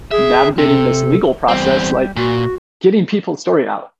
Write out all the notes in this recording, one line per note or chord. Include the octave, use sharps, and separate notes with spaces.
G#4 E5
C3 A4
E2 G3 C4
A#2 F#4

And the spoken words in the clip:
navigating this legal process like getting people's story out.